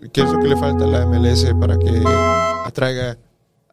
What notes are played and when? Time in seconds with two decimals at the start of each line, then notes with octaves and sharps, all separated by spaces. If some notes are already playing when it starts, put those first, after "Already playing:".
0.18 F2 B3 G#4
2.05 E5 C6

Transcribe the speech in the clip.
¿Qué es lo que le falta a la MLS para que atraiga